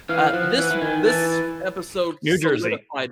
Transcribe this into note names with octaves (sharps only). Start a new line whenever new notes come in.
E3 F5
F3 F#5
E3 F#5
E3
D#3 G#5
E3 A5